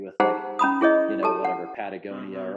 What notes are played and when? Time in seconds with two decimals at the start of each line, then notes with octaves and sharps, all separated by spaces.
0.20 D#4 G4 G#4 C5 F#5 A#5
0.59 C#4 A#5 B5 D#6
0.81 E4 G#4 C#5 D#5
1.23 G4 A4 A5
1.45 F#5